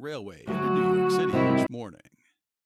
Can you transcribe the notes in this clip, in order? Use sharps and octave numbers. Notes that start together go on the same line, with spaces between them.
D2 F#3 F#4
C3 D#3 G3 E4